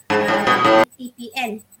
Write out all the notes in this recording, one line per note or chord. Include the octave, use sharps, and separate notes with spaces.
G#2
A2
B2
A2